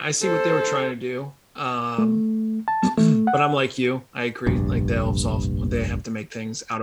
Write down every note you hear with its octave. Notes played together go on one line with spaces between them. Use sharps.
A4 C5
A3
A5
A3
F#5
F1 A#1 G2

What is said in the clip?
I see what they were trying to do. Um, but I'm like you. I agree. Like the elves off, they have to make things out